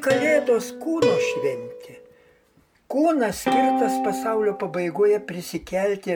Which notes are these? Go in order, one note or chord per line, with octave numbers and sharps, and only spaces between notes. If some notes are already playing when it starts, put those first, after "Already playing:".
B3
B4
C4 G4